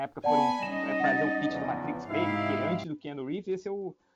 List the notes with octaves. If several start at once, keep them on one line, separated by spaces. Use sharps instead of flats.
B3 D5 F#5 G#5 A5 B5
G3 C#4 D#4 D#5 E7
F#5 A6
E2 C#3 F3
G#2 C3 D#4 E4 G4 E5 F5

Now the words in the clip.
época foram é, fazer o pitch do Matrix pra ele? Que antes do Keanu Reeves, esse é o,